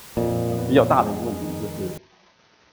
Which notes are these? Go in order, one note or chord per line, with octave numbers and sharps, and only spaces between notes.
F2 A#2
B3
G#3
D#3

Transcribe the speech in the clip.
啊，比较大的一个问题就是